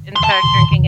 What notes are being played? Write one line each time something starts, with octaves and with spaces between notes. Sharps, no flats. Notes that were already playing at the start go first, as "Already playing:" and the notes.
C6
A5
C6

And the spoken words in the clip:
and started drinking